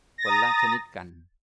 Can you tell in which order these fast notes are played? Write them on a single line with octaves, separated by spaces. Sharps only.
A#6 A6 D#6 A#5